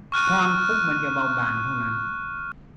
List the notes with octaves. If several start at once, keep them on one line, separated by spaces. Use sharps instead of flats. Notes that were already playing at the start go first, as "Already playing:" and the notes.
C#6 F6 F#6 D#7